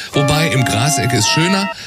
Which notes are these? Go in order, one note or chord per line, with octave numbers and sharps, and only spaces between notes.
C#4 D5
C#4 F5
E5 A#5